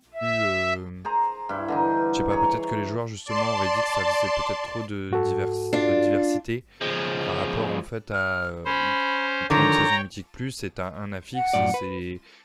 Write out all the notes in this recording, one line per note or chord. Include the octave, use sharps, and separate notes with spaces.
E5
G#4 C5 A#5
G2 E4
D3 E3 D#4
G#4 C#5 A#5
D5 A5 C6
G#2 F#4 A4
D4 F4
F3 G#3
F6
C#4 C5 B5
D3 D#3 F3 C#5 G5 A#5
F#5
F#2 A2 D5
B4